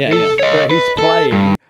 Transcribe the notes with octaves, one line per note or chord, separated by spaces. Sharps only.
A4
C#5 D#5
B4
A4
G2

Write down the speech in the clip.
Yeah, he's that he's playing